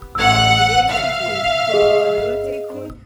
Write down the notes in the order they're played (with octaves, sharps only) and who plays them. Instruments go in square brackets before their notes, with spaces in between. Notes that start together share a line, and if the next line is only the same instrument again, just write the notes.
[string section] A1 F#5 [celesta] E6 G#6
[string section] E5 F5
[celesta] G#4 D#5